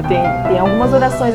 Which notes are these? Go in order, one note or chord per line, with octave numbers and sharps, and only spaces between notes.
B2 G5
G5
B2 F5
C2 E5
C2 D5
G3 C5
B4
B2 E5